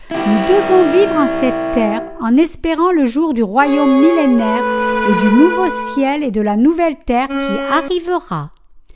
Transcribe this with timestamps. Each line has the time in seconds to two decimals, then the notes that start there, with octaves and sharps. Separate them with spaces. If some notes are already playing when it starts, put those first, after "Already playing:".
0.11 E4 G4
3.61 G#4 C#5
4.39 A3 B4
7.29 C#4